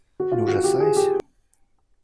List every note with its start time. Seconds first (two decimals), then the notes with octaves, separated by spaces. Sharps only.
0.20 F#4
0.32 F4
0.48 F#4
0.64 G4
0.80 G#4
0.96 G4